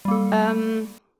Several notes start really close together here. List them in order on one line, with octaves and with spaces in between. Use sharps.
G3 A#3 A4